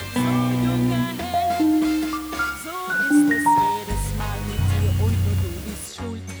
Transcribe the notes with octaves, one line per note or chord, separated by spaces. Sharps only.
B1 B3
F5
D#4
D6
F6
F#6
D4
A#6
A#5
G1
F#2 B2 D#3